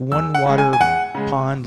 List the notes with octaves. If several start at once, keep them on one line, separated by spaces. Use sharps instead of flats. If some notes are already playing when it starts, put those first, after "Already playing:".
E2 E6
F#5
C#3 G#3
G#5
G#5
E2 F#5
C#3 G#3